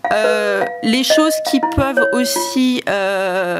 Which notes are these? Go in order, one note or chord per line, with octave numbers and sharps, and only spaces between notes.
F5
B4
F5
D#5
F5
E4
C#5
F4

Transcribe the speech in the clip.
les choses qui peuvent aussi